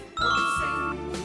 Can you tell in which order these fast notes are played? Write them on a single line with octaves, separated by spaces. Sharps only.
E6 F6 D6 C#6 E7